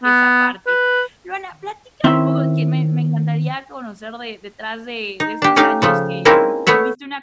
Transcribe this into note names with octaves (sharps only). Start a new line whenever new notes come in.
B3
B4
D#3 C4 C#4 E4 E5 C6
D#4
D4 G4
A3 C#4 D#4 G4 F5
C#3 F3 A3
G#3 A#3 C4 C#4 D#4 E4
A3 B3 C#5 E5